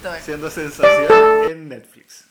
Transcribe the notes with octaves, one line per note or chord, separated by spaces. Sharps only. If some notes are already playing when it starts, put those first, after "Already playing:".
D5
A4